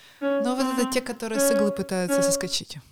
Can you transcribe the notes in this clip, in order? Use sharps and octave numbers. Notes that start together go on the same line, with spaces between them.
C#4
C4
C#4
C#4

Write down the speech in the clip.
Ну вот это те, которые с иглы пытаются соскочить.